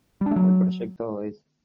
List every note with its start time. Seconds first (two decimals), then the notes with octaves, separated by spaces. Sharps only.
0.21 G3
0.26 D4
0.31 A3
0.36 F#3